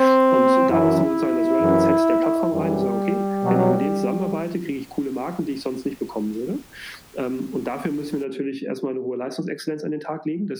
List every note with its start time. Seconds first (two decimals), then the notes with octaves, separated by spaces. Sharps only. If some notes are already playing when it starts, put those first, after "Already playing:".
Already playing: C4
0.70 F#2 E3 E4
1.61 F#2 E3
2.52 F#2 E3 G3
3.43 B2 F#3